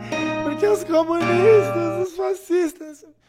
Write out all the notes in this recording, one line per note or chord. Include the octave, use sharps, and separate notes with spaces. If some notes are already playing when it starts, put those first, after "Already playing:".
Already playing: A#2 G#3
D#4 D#5
A#2 G3